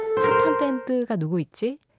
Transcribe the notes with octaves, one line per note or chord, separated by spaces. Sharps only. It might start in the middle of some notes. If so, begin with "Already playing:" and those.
Already playing: A4
C5
A#4
C5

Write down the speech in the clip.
핫한 밴드가 누구 있지?